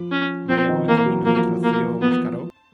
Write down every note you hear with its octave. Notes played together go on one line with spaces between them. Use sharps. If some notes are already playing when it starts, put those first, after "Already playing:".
Already playing: F3
C#4
F3 C4
D#3
E3 A#3
F#3
F3 A#3
A#3
B3